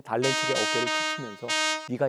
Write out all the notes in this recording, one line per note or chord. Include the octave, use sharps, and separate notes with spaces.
D#4
D#4
D#4
D#4